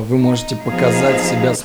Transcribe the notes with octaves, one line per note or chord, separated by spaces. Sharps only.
D#4
F3 B3 D#4 G#4 F5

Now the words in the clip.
вы можете показать себя с